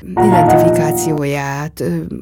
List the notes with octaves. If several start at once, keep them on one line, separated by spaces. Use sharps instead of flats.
A#2 F#5 A#5
D#4 F5 A5
F3 D#5 F#5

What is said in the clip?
identifikációját, ö,